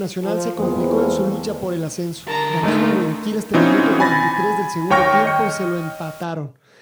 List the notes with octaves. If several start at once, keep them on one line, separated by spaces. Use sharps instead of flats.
F3
E2 C3 E3 G#3 A#3
A3 F5
D3 A#4 A5 A#5
G#3 A3 D4 D#4 F4
B2 E3 C4 C#4 D#4 F4
G#5 B5 A6 A#6
D#2 C#5 G5 C#6 F6 A#6
D#5 C#7